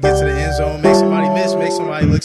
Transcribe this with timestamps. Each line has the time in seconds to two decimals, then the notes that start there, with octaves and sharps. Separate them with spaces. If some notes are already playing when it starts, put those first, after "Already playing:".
0.03 C#2 G4 D5 F#5 G6
0.84 G3 F4 G4 C#5 E5 A5
2.01 E2 G#2 D3